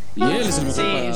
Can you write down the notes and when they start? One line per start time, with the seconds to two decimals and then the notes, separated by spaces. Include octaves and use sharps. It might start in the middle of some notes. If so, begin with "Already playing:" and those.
0.21 A2 E3 G3 F#4
0.30 C#4
0.40 B3
0.49 C#4
0.77 E4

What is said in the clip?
Y él es el mejor sí, pagado.